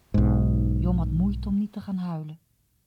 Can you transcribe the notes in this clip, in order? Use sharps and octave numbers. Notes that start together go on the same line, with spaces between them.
B1 G#2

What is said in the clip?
Jom had moeite om niet te gaan huilen.